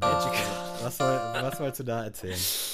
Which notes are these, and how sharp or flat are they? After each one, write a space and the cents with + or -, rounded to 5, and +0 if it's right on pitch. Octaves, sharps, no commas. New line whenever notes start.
F3 +0 D4 +0 D6 +0
F4 +0 D5 +0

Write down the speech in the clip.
Magic- Also, was, soll, was wolltest du da erzählen?